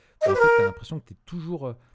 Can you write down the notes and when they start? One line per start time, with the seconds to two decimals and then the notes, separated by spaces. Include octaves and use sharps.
0.21 D#5
0.27 G4
0.33 B4
0.39 A#4